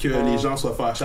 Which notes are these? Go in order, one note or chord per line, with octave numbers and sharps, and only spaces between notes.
C#3